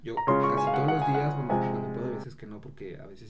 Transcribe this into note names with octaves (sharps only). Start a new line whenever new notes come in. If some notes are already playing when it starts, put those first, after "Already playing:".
A#5
C#3 G#3 C#4 F4 C6
C#6
G#5
F5
F#5
F#5
G#5
F#5
C3 F3 G#3 G#5